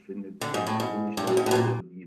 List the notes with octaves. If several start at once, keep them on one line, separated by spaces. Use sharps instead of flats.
D3
G#2
A2
G#2
G2
F#2
G#2
A2
B2
A#2